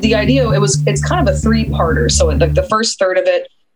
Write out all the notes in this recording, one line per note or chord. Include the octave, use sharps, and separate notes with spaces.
D2 C4
D3
D3
D3
D2
D2
D2 A3
D2
D2
D2
D3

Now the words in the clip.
The idea, it was, it's kind of a three parter. So like the first third of it